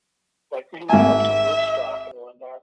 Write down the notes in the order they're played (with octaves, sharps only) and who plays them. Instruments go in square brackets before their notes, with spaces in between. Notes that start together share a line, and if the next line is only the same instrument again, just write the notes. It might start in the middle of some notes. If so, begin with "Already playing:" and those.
[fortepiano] G#1 G#5 [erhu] E5